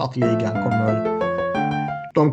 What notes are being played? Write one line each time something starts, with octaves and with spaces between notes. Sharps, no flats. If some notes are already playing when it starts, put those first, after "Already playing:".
F3 A3 E5
G2 F5
F5
F3 A3 E5
A4
F2 C#5
C#5
D3 A3 G5
G5
F5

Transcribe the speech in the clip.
att ligan kommer de